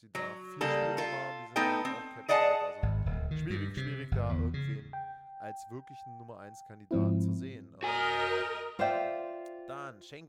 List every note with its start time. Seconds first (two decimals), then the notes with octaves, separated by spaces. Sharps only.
0.15 F#3
0.61 C#3 G3 A#3 A4
0.97 F4 A4
1.56 A3 B3 D#4 A4 G5
1.85 C4
2.29 G#4 D5 D#5 F#5 G#5 A5
2.83 G#1
3.06 D1
3.31 D#3
3.50 G2
3.77 C3
4.12 G1
4.29 E2
4.54 C#3
4.93 G5
6.91 G#2 F3 C4 E4
7.83 F#4 A#4 D#5 G#5
8.79 F4 C5 D5 E5 G5